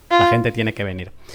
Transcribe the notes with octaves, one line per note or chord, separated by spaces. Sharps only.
F4